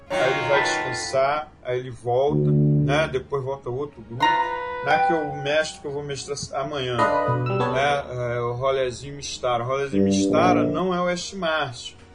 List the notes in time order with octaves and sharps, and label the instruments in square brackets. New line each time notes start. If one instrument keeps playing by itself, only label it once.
[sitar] D#3 F#3 D#4 [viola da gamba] F4 [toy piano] C#5 G5
[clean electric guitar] A4 B4 [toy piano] G5 A5
[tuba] D2
[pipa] F4 A#5 C6 [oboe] B4
[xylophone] G5
[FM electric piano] D4 B4 D#5 [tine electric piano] A4 F5 C6
[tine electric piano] B5
B2
[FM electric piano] G3 E6
B3 A4 C#5
[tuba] G2
A#1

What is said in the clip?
aí ele vai descansar, aí ele volta, né? Depois volta outro grupo. Não é que eu mestre que eu vou mestrar amanhã, né? É, o rolezinho Mistara. O rolezinho Mistara não é o West March,